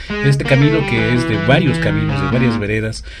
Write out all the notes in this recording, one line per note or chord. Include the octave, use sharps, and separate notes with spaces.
G#3
A#3
A3
G3
E3
E3
E3
E3
E3
D#3
C#3
A#2